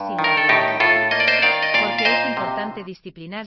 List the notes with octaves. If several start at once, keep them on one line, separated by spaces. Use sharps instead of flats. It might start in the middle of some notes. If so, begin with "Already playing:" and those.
Already playing: G2
D#3
A#4
A4
A2 D#4 G4
A2 F4 A4
A#3 D#5
D5
C5 D#5
D#3 D5 F5
D#5
A#2 D5 F5
F5
A#2 C5 D#5
C3